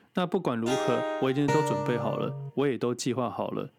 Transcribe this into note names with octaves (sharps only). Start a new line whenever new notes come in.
D#4 F4 G4 G#4
C#3 D4 A#4 D5